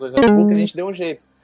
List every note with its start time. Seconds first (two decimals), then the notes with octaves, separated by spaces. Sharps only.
0.17 C#4
0.22 A#3
0.27 G#3